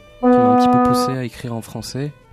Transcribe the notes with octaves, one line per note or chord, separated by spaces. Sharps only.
B3